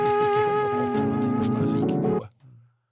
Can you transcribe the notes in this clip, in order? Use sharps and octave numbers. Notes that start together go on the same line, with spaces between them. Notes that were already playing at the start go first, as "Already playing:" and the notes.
Already playing: B2 G#4
B2
A2 C#3
B2
A2
C#3 E3
D3 F#3
F#3 A3 G#4